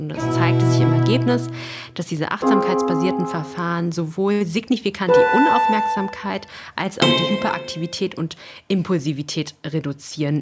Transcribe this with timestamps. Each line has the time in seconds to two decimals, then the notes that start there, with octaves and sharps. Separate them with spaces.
0.14 B2 E4
2.42 C4 G#4 F5
5.09 B4 A5
7.02 C5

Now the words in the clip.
Und es zeigte sich im Ergebnis, dass diese achtsamkeitsbasierten Verfahren sowohl signifikant die Unaufmerksamkeit als auch die Hyperaktivität und Impulsivität reduzieren.